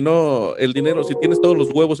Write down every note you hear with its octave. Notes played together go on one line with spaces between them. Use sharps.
A#4
C5
F#4 A#4
A#4
F4 G#4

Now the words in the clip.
no, el dinero, si tienes todos los huevos